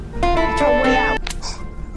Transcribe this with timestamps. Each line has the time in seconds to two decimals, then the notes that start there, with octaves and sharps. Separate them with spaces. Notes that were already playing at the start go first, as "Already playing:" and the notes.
0.23 F4
0.36 E4 A4
0.60 D4
0.84 C4 A4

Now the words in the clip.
It's our way out.